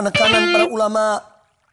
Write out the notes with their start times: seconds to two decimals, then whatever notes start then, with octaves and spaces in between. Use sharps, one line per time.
0.16 D5
0.25 A4
0.33 F4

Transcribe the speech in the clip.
penekanan para ulama